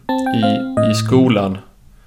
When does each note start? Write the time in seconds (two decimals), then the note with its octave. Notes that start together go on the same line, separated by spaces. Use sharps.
0.09 C4 A5
0.26 G5
0.43 C4 F5
0.77 A2 D#5
1.11 F3